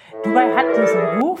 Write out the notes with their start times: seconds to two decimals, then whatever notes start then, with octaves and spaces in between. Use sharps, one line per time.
0.12 A2
0.22 E4
0.32 A2
0.51 E3 F4
0.67 G3 A#4
0.81 A4
0.91 E3 G#4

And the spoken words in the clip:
Dubai hat diesen Ruf